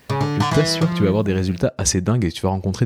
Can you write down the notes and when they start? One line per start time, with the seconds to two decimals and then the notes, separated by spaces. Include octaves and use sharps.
0.10 C#3
0.21 D3
0.40 D3
0.51 E3
0.81 F3